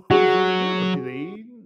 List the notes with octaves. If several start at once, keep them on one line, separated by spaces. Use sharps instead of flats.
F#3 F#4 G#4